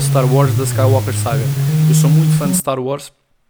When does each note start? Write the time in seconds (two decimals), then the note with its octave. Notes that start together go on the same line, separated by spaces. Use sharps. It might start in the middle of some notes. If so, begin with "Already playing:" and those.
Already playing: C#3
0.46 A2
0.56 B2
0.75 A2
0.94 G#2
1.31 C#3
1.39 B2
1.44 C#3
1.56 C#3
1.68 D#3
2.44 F#3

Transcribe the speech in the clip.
Star Wars da Skywalker Saga. Eu sou muito fã de Star Wars